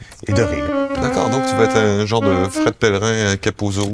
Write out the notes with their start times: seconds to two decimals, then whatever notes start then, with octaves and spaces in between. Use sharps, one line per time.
0.31 C#4
0.40 D4
0.56 D4
0.68 D4
0.72 C#4
0.89 C#4
0.96 C4
1.03 B3
1.11 C4
2.21 C#4
2.32 C4
2.55 D#4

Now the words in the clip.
et de rires. D'accord. Donc, tu vas être un genre de Fred Pellerin Capozzo.